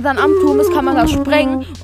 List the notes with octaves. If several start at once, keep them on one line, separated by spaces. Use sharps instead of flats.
G#4
G4
F#4
G#4
F4
F4
D4
D#4
C#4
C#4
C4